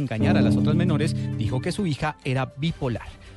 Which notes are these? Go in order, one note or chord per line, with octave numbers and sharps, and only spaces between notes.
G2 C3 G#3 D4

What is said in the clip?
engañar a las otras menores dijo que su hija era bipolar.